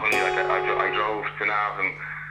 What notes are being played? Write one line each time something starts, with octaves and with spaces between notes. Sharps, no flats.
F#4 G#4